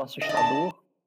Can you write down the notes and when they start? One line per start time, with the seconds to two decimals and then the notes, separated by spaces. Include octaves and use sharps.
0.21 D#5
0.29 D5
0.37 A5